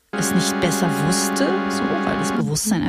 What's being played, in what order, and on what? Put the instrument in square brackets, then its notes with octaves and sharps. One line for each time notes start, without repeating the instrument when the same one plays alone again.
[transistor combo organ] G3 G#3 C#4 F4 F#4 G#4